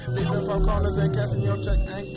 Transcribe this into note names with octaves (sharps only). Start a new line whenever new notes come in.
B2
E3
D#1
E2
D#3
B2
A2
G#2
G1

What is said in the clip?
Leaving four corners and casting your check. Ain't